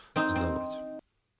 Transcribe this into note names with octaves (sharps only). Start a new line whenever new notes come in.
C4 D#4
C4